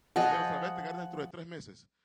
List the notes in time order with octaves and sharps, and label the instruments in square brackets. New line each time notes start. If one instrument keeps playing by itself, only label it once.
[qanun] F3 G#4 D#5 [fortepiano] F#5